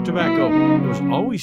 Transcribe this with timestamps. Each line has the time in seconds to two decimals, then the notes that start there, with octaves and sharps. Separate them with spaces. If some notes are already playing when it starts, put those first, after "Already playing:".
Already playing: B2 F#3 A#3
0.19 E4
0.51 C#3 F#3 B3 D#4
0.82 C#4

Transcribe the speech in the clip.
tobacco that was always